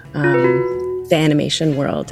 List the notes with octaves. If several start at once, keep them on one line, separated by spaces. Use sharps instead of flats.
F4
B4
F#4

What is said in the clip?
um, the animation world.